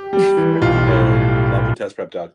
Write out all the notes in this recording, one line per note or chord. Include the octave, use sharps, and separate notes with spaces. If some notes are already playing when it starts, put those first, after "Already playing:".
Already playing: G4
G3
E3
B1 F4
A2